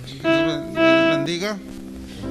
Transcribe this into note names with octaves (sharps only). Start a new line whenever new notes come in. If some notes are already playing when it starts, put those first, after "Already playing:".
E4
E4